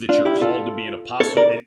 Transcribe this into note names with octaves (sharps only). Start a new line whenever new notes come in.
D4 F4
E4 G4
F4 A4
A4 C#5
A#4 D5